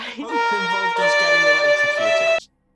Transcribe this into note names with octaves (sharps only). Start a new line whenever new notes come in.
A#4
D5
D5
E5